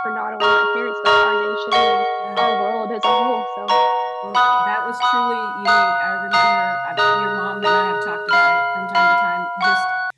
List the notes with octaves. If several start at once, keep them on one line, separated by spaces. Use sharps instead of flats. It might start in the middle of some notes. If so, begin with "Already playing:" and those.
Already playing: F#5 C#6 F6
G#4 D#5 A#5 C#6 F6
G#4 D#5 A#5 C#6 F6
A#4 D#5 F#5 C#6
A#4 D#5 F#5 C#6
B4 D#5 F#5 A#5 C#6
B4 D#5 F#5 A#5 C#6
F#5 B5 D#6 F#6
F#5 B5 D#6 F#6
F5 A#5 D#6 F#6
F5 A#5 D#6 F#6
G#4 D#5 A#5 D#6 F#6
G#4 D#5 A#5 D#6 F#6
F5 B5 F6
F5 B5 F6
F#5 C#6 F#6